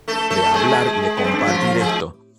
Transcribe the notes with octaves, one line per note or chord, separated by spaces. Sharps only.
A3 A4
A3 A4
G#3 G#4
B3
C4
D4
E4
F3 F4
G#3 G#4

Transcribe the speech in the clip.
de hablar y de compartir esto,